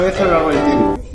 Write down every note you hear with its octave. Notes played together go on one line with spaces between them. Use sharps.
D3 G4 C5 E5
G3 D4 E4 F#4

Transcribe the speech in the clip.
vez a lo largo del tiempo,